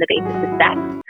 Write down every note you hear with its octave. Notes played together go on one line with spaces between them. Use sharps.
G#1 G#2 F#3 F#4
G#4
F#4
E4
C#4
E4